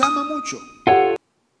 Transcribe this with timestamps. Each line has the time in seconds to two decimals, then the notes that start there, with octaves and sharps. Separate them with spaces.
0.03 D#6
0.87 F4 G4 A4 C#5 F#5